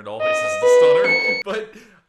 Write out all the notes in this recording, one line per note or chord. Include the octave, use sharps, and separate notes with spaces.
D#5
B4
C#7